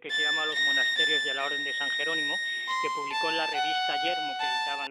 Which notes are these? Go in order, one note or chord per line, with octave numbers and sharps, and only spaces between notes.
A6
A#6
A6
A#6
C6
A5
F#5
A5